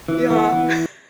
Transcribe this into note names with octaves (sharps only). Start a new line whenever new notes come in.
E3
E3 B3
E3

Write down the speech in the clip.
ja.